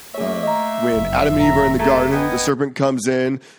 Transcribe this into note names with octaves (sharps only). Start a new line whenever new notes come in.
A3 A#3 G#4 C#5 E5
D#5 A#5
F#1 F2
A2 D3 D#3 F#3 A#5
A3 G4 G#4 A5 A#5 G#6
B3 D#5 G5 G#5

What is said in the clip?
Um, when Adam and Eve are in the garden, the serpent comes in,